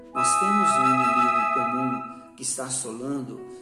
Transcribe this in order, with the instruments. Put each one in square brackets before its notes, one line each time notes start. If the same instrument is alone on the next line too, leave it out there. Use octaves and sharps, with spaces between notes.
[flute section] E5 G#5 D#6 E6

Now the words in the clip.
nós temos um inimigo em comum que está assolando